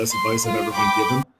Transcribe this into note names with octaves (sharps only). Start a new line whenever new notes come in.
C6
F4
G5 B5 D6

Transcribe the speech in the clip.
best advice I've ever been given.